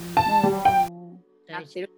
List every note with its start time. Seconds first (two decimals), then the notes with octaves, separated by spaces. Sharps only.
0.17 A5
0.43 G3
0.65 G5